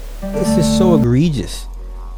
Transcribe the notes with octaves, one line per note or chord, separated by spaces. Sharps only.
G3
D3
A3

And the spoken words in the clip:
this is so egregious.